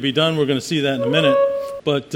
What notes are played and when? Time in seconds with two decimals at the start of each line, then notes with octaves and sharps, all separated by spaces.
0.99 C#5
1.04 A#4
1.09 B4
1.14 D5
1.20 C#5